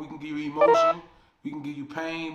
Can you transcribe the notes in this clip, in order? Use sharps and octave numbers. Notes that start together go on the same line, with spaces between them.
D5
A#4
E5